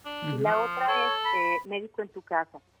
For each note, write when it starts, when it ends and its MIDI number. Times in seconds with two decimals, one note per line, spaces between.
0.05 0.33 62
0.45 0.85 53
0.88 1.35 69
0.88 1.13 73
1.25 1.57 83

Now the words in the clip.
Y la otra es eh, médico en tu casa.